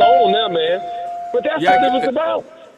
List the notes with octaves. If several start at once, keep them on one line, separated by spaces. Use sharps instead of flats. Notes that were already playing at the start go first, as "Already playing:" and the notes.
F5
F#5